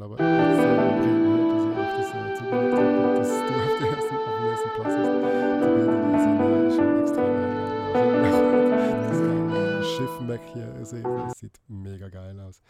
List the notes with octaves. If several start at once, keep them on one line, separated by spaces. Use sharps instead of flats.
E3 G4
D4
B3 G4
A3
E4
G4
G4
B3
B3
D4
B3
A4
A4
D4 G4
B3
B3 G4
D4
B3 E4
A3
D4
A3
B3 E4
D4
B3 A4
B3
D4
B3
B3
A3
E3
B4
B2